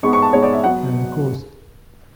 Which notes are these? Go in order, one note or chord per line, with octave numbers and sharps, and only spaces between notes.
G#2 G#3 B3 C#6
C#6
A5
G#2 G#3 B3 C#5
D5
E5
F#3 B3 F#5